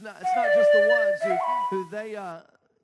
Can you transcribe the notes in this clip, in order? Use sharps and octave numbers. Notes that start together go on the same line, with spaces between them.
F#5
F5
D5
E5
F#5
C#6
B5